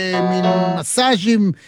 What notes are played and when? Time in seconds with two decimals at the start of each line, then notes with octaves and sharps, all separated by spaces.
0.13 B2
0.43 F#3 A3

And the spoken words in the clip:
מין מסאז'ים